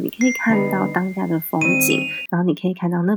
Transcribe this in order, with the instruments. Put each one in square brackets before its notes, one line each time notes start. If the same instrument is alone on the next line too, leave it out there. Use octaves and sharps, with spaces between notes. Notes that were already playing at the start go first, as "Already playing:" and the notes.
[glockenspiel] C7
[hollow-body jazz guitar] D3 G3 B3 D#4
[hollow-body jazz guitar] D#3 G3 C4 [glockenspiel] D#7
[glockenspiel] F7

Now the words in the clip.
你可以看到当下的风景，然后你可以看到那。